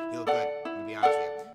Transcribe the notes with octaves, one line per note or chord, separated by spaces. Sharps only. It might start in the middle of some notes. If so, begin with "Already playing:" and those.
Already playing: E4
A4 D5 F#5
E4
A4 D5 F#5